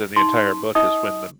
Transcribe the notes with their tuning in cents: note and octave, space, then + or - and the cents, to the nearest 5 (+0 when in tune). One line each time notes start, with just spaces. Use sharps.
D#4 +25 C6 +0
E4 -45 D#5 +25 D#6 +0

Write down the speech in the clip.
in the entire book is when the